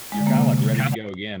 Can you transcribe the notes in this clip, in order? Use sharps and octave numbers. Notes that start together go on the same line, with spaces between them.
G#3
D3
A#3
C3